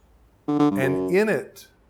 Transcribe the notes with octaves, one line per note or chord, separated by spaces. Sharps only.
D3
D3
G2
F#2